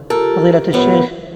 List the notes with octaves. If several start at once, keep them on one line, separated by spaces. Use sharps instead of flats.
F4 G4 A4 A#4
F2 A2 B3